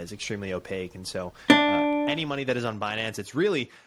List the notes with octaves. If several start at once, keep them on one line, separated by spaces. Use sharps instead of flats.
D4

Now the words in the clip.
It's extremely opaque, and so uh, any money that is on Binance, it's really